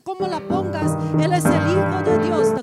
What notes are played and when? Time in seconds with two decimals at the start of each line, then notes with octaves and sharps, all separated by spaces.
0.20 G3
0.50 G2
0.82 D#3
1.14 D#3
1.45 G2
1.76 G3
2.07 A3
2.39 A3